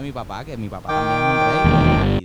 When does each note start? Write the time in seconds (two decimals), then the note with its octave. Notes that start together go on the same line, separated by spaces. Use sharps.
0.89 D#3 G5 D6
1.64 E1 D#2
1.96 G1